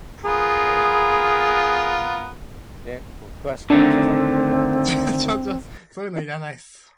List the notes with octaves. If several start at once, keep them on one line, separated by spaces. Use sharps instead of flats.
B3 F4 G#4 A#4
D3 D#3 A3 C4 D4